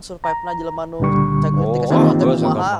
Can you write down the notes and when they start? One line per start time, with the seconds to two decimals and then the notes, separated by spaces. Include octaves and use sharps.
0.24 A#5
1.00 C#2 A#2 D3 G3 C#6
1.90 D#3 E3 A#3 C4 F4 G4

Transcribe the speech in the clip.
survive-na jelema nu cager Oh, teh kecanduan teh geus eta kumaha mah.